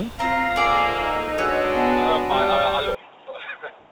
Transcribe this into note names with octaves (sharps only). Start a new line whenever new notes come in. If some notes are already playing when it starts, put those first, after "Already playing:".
C4 F4 A#5
G#2 A#3 G#4 A4 D5
D#4
G#3 D4 F#4 B4 C#5 E6
B3 A5
G3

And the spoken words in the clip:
äh, bei äh, alle.